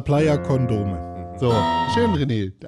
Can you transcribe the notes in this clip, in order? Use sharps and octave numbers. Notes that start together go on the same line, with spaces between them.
F2 F3
E2 B3 E5 A#5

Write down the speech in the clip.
Playa Kondome. So, schön, René.